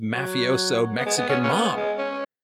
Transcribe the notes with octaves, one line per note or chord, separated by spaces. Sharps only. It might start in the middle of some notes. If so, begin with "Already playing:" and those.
F#3
B3
G#3
B3
C#4
C#4
B3
G#3
C#4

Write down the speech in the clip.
mafioso Mexican mom.